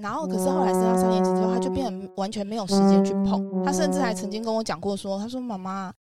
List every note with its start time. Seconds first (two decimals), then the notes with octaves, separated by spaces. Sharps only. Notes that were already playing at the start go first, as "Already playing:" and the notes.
0.22 F#3
2.70 G3
3.11 G3
3.52 F#3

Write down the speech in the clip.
然后可是后来升上三年级之后，他就变得完全没有时间去碰。他甚至还曾经跟我讲过说，他说妈妈。